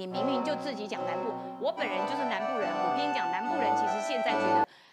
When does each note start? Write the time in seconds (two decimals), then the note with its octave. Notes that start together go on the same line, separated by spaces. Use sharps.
0.10 B2 F#3 C4
0.93 B2 F#3 C4
1.77 C3 G3 B3 D4 G5 B5
1.98 F#5 A5
2.18 E5 G5
2.39 D5 F#5
2.55 G5
2.61 C3 G3 B3 D4 F#5 A5
3.44 A2 G3 B3 D4 F#5 A5
3.86 E5 G5
4.27 A2 G3 B3 D4 F#5 A5